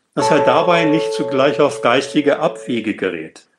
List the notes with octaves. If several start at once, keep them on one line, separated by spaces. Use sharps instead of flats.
A4 C#5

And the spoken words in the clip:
dass er dabei nicht zugleich auf geistige Abwege gerät.